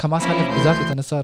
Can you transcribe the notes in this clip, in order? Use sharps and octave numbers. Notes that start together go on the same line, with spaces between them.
F3 A#3 C#4 D4 E4
D2 A2 E3 C6 G6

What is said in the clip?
ከማሳለፍ ብዛት የተነሳ